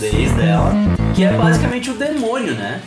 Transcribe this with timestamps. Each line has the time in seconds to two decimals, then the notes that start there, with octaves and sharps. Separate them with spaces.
0.12 D#1
0.29 D#1
0.42 E3
0.58 F#1
0.72 G#3
0.86 F2
0.99 A1
1.17 F#3
1.30 A2
1.43 E3
1.56 A1